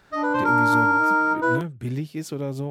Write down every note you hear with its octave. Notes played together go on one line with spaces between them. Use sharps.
D4 D#5
B4
C5
A#4
D4
D#4
E4 B4